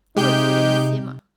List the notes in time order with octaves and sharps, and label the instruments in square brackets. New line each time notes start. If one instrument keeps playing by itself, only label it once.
[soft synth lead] C3 [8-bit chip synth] G#3 G4 G6 [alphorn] D#4